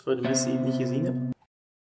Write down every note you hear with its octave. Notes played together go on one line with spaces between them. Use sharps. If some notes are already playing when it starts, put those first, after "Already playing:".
C3 G3 B3 C5 E5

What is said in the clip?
voor de mensen die het niet gezien hebben?